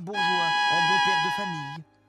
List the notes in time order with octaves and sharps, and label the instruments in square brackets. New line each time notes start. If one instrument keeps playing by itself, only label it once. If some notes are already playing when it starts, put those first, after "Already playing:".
[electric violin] G#5 B5